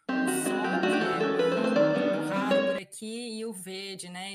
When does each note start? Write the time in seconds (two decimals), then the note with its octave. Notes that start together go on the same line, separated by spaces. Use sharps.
0.09 C4 D#4 G4
0.27 D#3 F#4
0.45 G#3 C4 F#4
0.64 F#3 G4
0.73 F4
0.83 A3 D4 F#4
0.92 G4
1.01 E3 A4
1.20 G#3 C#4 A4
1.38 F3 B4
1.52 C5
1.57 A3 C4
1.64 C5
1.76 D#3 D5
1.95 G3 B3 D4
2.14 D#3
2.32 G3 C4
2.50 G#3 C#5